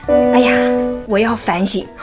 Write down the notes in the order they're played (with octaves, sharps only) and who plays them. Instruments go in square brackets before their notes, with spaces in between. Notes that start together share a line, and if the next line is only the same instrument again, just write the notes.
[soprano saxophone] B3 [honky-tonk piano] D4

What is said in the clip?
哎呀，我要反省，